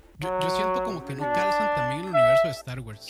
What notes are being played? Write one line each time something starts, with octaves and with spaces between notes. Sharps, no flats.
F#3
D4
E5